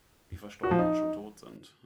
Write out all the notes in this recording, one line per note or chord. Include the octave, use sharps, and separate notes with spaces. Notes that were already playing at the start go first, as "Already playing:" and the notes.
F#4
F3
D#4